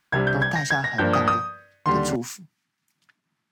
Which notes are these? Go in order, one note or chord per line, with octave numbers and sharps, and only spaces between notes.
C2 C3 G3 D4 G#6
G6
G#6
A#6
G#6
A#6
G2 F3 A#3 D4 G6
D#6
D#6
D#2 D3 G3 C6